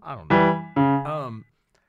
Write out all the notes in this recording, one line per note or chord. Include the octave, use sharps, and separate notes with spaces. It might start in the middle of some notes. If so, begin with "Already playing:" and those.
E3 G3
C#3